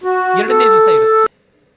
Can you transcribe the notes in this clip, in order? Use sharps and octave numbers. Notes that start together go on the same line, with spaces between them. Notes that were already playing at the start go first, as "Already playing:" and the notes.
F#4
A4